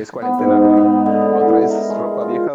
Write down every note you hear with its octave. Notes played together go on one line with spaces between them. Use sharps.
B3
G#2
D#4
B3
D3
D3
E4
A#4
G#3
F4